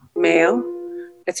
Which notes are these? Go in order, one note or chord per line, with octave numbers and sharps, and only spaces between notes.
G#4
F4
B4
F4